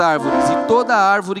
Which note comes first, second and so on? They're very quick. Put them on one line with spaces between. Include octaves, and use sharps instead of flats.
A#3 F4 D4 E4 C4